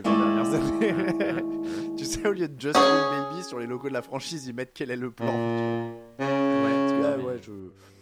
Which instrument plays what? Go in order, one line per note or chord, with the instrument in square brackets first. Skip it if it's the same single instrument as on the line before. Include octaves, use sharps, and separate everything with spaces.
[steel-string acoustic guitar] D#2 G#3 A3 E4 D5
[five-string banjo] C#4 G#4 C#5
[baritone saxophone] A#2
C#3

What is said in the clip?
20 dernières années. tu sais, au lieu de Just Win Baby, sur les logos de la franchise, ils mettent quel est le plan, tu vois? Ouais. Parce que là, ouais, je.